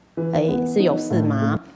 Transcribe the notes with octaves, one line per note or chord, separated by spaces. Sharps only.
E3
B3
D#4
A2
A3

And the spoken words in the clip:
哎，是有事吗？